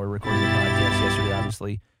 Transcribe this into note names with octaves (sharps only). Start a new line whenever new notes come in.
B1 G2 B2 E4 G4 A6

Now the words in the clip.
We're recording the podcast yesterday, obviously,